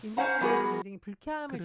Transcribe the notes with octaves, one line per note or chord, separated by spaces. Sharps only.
C#4 C5 F#5 A#5
E2 G3 B3 F#4 G#4 A#4